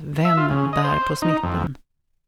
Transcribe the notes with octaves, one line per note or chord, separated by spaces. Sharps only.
E5
F4
C#3
D#5
C5
D#4
F2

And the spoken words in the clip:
Vem bär på smittan?